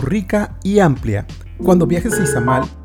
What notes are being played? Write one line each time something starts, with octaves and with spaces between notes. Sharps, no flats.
F#3 A#3 F4
C2 C#3 G#4 A4 F#6 G#6
E5 A#5 C6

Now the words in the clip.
rica y amplia. Cuando viajes a Izamal,